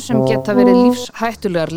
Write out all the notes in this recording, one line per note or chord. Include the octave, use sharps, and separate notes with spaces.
C3
B3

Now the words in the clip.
sem geta verið lífshættulegar